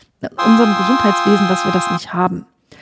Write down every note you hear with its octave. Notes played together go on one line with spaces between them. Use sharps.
F4 G5 G#5 C6 D#6 E6